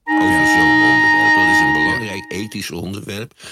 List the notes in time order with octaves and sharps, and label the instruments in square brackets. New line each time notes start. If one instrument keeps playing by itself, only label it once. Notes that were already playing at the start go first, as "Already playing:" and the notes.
[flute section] D#4 G#5 [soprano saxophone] A#5